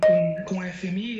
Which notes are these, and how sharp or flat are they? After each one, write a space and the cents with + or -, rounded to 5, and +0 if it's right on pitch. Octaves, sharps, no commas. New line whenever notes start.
D#5 +0